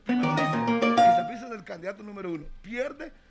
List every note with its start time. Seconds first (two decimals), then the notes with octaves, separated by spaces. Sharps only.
0.09 B3
0.23 D#3 D5
0.37 D#3 D#5
0.53 A#2
0.67 A#3
0.82 A#3 D5
0.97 A#2 F5